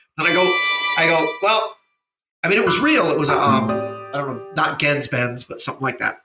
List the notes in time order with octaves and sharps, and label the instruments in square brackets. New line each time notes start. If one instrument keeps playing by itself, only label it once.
[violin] B5 D6
[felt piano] B5 C6 D6 E6 F#6
F#4 G4 G#5 A#5 D#6
A2 C4 C6
G4 D5 D#6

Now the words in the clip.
And I go, I go, well, I mean, it was real. It was a, um, I don't know, not Genz Benz, but something like that.